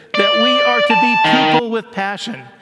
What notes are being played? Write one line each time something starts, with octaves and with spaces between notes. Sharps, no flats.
D5
A5
D#3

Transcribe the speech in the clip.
that we are to be people with passion.